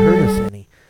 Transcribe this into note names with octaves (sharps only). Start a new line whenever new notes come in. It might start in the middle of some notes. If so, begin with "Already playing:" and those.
Already playing: G3 A4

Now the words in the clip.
hurt us any.